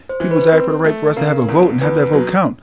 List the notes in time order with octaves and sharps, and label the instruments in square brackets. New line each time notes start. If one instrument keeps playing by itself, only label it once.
[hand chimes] C5
[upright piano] E3
[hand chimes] B4
[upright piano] C4
A3
[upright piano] C#3 [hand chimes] A#4
[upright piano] E2
[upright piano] E2 [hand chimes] B4
[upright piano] F#3